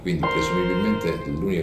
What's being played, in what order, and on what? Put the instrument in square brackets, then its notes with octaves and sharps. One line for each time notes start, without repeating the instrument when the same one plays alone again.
[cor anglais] A#4 [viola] C5 [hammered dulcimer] C6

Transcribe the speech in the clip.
Quindi presumibilmente l'unica